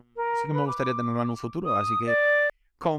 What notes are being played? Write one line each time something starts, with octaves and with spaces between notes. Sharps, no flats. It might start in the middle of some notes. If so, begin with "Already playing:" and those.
A#4
B4
D6
D#6
D5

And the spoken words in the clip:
sí que me gustaría tenerla en un futuro, así que como